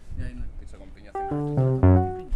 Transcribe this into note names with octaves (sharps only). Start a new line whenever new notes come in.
G4
D3
C3
F#2
F#4